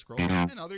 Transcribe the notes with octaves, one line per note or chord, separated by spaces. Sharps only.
F2
F#2
F2